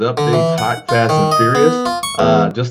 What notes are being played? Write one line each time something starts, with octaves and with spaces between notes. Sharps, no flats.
D3
E3
F#5
F4
D#3
D#5
B3
F4
C#6
E2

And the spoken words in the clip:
updates hot, fast, and furious. Uh, just